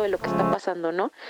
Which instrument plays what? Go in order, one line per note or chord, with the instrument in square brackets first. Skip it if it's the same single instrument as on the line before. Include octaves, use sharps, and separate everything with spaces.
[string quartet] C#3 F3 G#3 [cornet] A3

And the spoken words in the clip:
de lo que está pasando, ¿no?